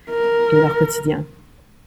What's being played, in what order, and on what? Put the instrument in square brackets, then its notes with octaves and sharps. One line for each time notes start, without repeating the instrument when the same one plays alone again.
[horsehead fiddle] A#4